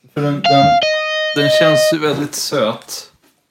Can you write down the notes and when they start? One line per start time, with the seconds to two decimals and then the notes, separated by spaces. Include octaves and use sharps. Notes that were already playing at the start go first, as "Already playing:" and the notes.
0.46 F5
0.83 D#5